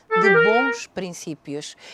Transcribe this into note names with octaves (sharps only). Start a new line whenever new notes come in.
A4
G4
A#4